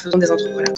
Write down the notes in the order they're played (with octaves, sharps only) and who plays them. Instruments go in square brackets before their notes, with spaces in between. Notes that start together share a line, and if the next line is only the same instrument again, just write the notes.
[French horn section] C3 D#3 G3 C4 D#4 [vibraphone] G#4
[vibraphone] G4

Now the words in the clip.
faisons des entrepreneurs.